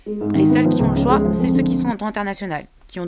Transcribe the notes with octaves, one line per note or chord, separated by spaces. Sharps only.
G#3
G#2
D#3
B3
F3
C#2
C#3
G#3
F3
F2
D3